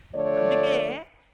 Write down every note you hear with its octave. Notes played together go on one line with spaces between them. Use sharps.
D3 F3 A3 C#5 D5